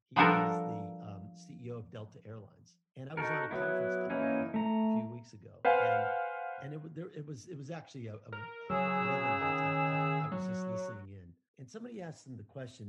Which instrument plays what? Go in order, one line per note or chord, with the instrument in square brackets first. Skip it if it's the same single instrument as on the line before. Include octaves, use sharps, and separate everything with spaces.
[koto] F3 G3 B3 D4 A4 A#4
[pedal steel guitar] D#4 F#4 A4 A#4
F#3 B3 E4
E3 A#3 C#4 D#4 E4
A3 A#5
[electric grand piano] B4 C5 F5 F#5 G#5
[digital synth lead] A#4
[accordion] C#3 G#4 E6 [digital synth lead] F#3
[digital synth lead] D#3
F#3